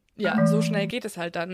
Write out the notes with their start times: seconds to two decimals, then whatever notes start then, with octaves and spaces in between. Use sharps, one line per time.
0.25 G#3
0.31 A3
0.38 E3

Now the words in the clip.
ja, so schnell geht es halt dann.